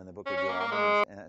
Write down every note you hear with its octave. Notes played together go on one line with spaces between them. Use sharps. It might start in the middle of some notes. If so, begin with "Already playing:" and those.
C#4
C#4
A#3
A#3
G#3